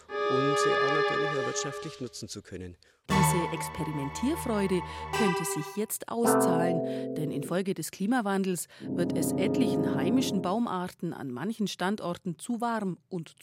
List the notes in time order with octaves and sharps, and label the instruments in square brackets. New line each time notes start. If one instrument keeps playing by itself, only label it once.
[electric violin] G#4 D5
[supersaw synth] D#2 A5 B5 C#6
G4 B5 E7
[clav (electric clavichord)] C3 A3 B3
[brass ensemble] G1 C2 C#3 F3 G#3 D#4